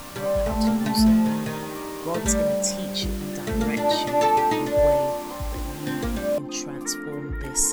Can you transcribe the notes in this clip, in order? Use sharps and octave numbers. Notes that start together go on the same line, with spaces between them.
G3
A3
A#3
A3
F3
D#3
D#3
A3
G3
A3
A#3
D4
D#4
D4
A4
G4
D#4
D4
C4
A#3
G3